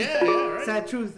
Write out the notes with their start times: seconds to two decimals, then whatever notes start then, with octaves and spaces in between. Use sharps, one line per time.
0.15 D5
0.21 F4
0.28 G#4